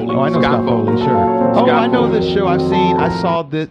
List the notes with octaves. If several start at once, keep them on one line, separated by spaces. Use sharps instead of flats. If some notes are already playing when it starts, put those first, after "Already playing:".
Already playing: A#2 F#3
C#5 C#6
A#2 F#3 C5 C6
A#2 F#3 A#4 A#5
A4 A5
F4 F5
C#4 C#5
A#2 F#3 C4 C5
F2 D#3 F#3 A#4
A#4
F2 D#3 F#3 C4 C5
A4 A5
A2 F3 A#4 A#5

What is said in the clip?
Foley. Oh, I know Scott, Foley. Sure. oh, I know Foley. this show. I've seen. I saw this.